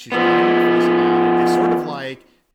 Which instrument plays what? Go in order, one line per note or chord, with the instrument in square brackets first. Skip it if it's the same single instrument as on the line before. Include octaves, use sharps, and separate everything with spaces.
[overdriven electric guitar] F3 B3